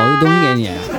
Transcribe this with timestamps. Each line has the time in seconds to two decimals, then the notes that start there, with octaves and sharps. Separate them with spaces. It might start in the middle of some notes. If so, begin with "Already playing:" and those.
Already playing: G#4
0.25 G4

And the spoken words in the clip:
我有东西给你。